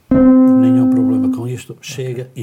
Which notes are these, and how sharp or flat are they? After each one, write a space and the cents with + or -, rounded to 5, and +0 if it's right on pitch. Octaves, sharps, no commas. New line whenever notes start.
C4 -20